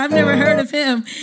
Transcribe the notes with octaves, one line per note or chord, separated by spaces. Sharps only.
A2 E3 G3 A#3 D#5
D#5